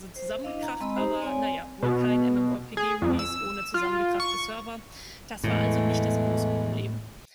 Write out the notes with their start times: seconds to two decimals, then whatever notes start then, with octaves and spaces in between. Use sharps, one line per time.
0.16 C5
0.44 D4 E4 D#5 F5
0.63 A#5
0.80 G#3 C4 D#5 B5 E6
0.95 D#4 G4 C5 A#5
1.22 C4 C#5 D5 G#5
1.83 B2
2.77 G#4
3.02 F2
3.19 E6
3.74 F4
4.20 C#6
5.44 E2 A2 E3 G#3 A3